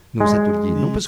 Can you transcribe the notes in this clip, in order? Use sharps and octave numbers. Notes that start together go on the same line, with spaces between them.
G#3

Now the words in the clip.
nos ateliers Non, parce